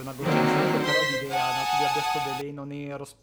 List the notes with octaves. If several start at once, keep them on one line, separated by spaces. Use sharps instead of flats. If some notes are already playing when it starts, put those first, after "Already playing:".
D3 D#3 F#3 A#3 C4
C5 C6 B6
F#5 G#5 A5 D#6